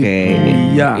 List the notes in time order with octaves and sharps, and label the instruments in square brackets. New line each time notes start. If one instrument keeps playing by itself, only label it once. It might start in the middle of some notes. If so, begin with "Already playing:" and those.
[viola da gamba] G#2 F3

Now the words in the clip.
Tipo, E- yeah.